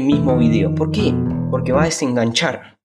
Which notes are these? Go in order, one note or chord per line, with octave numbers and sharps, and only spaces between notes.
F1 E3 A3
F2 D#3
F2 B2
E1 E2
D#1 D#2 E3 F3